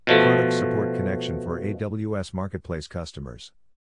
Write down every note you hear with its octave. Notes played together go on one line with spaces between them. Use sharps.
B2 F3 A3